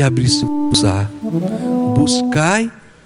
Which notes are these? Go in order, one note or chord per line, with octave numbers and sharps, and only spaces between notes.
E4
D4
A3
E3
F#3
A3
B3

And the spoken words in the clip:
abrir-se-vos-á. Buscai